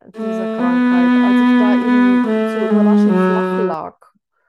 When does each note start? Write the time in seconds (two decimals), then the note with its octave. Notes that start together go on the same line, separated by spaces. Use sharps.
0.17 A3
0.59 B3
1.85 B3
2.27 A3
2.70 G#3
3.11 F#3